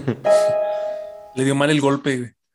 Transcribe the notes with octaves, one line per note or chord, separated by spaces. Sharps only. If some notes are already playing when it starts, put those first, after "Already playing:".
G#4 D#5 E5 G#5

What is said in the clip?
Le dio mal el golpe, güey.